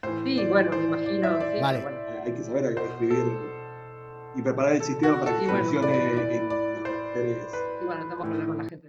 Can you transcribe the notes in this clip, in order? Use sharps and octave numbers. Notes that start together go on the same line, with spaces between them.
A2 E3 C5
D5
C5
D5
D5
E5
D5
B2 C5
A4
A4
F#4
A4
A2 E3 B4
D5
D5
D5
C5
B4
A2 E3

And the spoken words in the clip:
Sí, bueno, me imagino, sí, Vale. pero bueno. Hay que saber escribir y preparar el sistema para que Y bueno. funcione en los caracteres. Sí, bueno, tenemos que hablar con la gente